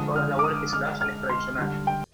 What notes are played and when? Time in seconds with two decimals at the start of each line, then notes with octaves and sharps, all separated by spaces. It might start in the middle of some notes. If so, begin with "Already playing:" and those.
Already playing: D3 F3 G#3 D#6
0.16 F6
0.39 D6
0.44 D#6
0.73 D3 G#3 F6
1.01 F6
1.29 C6
1.59 D3 G3
1.87 G5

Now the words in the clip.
Todas las labores que se le hacen es tradicional.